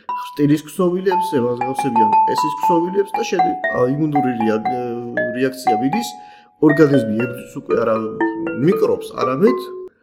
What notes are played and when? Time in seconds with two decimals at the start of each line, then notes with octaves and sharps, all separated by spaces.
0.09 B5
1.11 A5
1.61 G#5
1.79 G#5
1.96 A5
2.13 A5
2.38 B5
2.63 A5
3.14 G#5
3.39 F#5
3.64 E5
4.15 F#5
4.40 G#5
4.65 F#5
5.17 D#5
5.67 F#5
5.93 G#5
6.69 E5
6.94 C#5
7.20 B4
7.70 A4
7.96 A4
8.21 E4
8.47 B4
8.72 A4
9.22 G#4
9.47 F#4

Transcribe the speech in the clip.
ხტილის ქსოვილებს, ემსგავსებიან ესის ქსოვილებს და იმუნური რეაქცია მიდის ორგანიზმი ებრძვის უკვე არა მიკრობს, არამედ